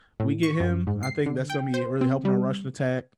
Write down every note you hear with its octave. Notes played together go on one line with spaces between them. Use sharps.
A2
C#6
F#2
G#2
C7
D3
G5
C5
C4
G3